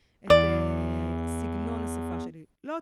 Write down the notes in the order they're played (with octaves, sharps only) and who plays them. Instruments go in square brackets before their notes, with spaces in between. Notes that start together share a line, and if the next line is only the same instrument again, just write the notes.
[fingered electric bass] E2 [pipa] D5